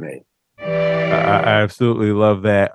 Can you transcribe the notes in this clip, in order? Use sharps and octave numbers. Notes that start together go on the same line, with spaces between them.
E3 G4 D5